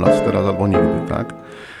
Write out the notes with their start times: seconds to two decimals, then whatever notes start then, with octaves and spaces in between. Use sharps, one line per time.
0.06 D3 G#3 D4 C5 E5
0.73 E3 A3 C4 G#4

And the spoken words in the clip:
lat teraz albo nigdy, tak?